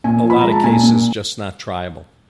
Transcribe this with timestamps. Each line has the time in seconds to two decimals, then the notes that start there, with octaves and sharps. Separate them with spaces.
0.04 A#2 G#5
0.24 F3
0.30 B5
0.41 G#3 A#5
0.52 A5
0.64 A#2 G#5
0.83 A#2